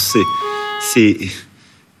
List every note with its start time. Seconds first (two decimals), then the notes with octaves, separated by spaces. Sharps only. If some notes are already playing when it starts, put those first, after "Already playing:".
0.11 C#6
0.42 G#4